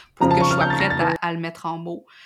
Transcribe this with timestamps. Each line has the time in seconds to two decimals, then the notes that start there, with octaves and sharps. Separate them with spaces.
0.21 F2 C#3 F3 A#5
0.31 A5
0.40 C#6
0.51 F6
0.61 G6
0.70 A6
0.80 A#6
0.90 A6
1.01 E3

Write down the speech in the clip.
pour que je sois prête à, le mettre en mots.